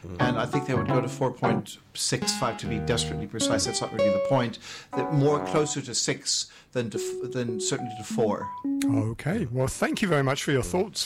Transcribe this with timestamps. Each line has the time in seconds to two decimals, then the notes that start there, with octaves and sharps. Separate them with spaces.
0.20 D2 A#2 D4 C#5 F#5
0.53 F#4 A4
0.74 G1 D2 C#5
0.89 C#3 C4 E4
1.44 C#2 A#2 F#3 B3 G4 F5
2.22 G#3
2.65 D#2
3.41 C#4
3.66 G4
3.99 C#5
4.93 B3 C#4
5.27 F#2
6.96 F#4
7.49 F#4
7.79 F#5
8.10 A3
8.42 B5
8.65 C#4
8.83 C#4